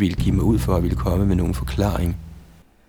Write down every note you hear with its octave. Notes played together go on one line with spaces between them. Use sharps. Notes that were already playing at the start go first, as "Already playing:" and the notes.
B1 E2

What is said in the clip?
ville give mig ud for at ville komme med nogen forklaring.